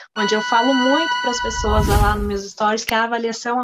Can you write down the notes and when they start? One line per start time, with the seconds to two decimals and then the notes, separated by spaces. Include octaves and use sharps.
0.17 B5 F#6